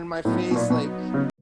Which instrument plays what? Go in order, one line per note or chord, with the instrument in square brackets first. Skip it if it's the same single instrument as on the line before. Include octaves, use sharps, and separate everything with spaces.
[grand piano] A2 [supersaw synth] F#3 B3 D#4
[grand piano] B2
A#2
B2
C#3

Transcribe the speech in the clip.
in my face like